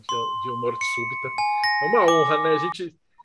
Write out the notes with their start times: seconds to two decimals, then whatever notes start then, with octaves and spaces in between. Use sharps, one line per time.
0.09 C6
0.81 C#7
1.38 G#5
1.64 A#6
2.08 D6